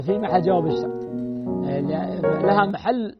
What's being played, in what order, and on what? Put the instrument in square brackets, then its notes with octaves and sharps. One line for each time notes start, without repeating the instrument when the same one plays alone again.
[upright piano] B4 D#5
B2 B4 D#5
G#4 B4
A#3 F#4 A#4
B2
F#2
F#2
D#3 A#4 C#5
B4 D#5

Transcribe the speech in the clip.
في محل جواب الشرط. لها محل